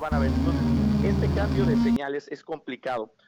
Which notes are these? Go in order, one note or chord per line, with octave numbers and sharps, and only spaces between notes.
D#2 A#3
C#3 C4
D#2 C#4
D#2 A#3
C#3 G#3
D#2
D#2 G3
C#3 F3
C#2 C4
C#2 A#3
A#3